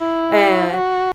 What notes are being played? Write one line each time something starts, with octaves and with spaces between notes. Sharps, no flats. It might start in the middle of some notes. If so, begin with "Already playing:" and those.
Already playing: E4
F#4